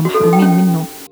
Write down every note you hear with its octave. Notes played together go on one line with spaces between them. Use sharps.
F#4
A4
D#4
G5
C#4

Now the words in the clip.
محرومين منه